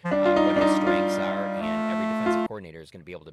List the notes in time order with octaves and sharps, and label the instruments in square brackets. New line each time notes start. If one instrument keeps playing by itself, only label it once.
[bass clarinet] F3
[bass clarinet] G3 [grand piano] D4
[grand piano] F4
D#4
D4
D#4
F4
[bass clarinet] A3
[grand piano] F4